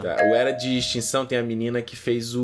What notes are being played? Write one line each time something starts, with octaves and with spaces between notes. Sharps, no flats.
D#5 F5 G#6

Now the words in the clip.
Tá, O Era de Extinção tem a menina que fez o.